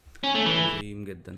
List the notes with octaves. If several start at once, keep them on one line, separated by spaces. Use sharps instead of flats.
C#4
A3
E3